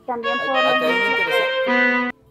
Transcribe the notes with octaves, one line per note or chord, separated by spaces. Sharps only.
C#5
D#5
A#4
C5
B3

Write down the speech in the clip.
también por... Acá hay un interesante...